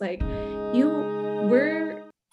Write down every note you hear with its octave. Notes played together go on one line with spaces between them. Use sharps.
C#3 G#3 D#4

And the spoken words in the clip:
like you were